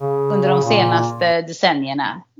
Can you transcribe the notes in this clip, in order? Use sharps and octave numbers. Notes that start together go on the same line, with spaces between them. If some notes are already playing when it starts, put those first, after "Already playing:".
Already playing: C#3
A#2